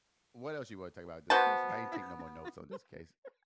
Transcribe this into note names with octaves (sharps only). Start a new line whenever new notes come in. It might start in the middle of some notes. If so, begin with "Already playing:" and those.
B3 F#4 C5 A5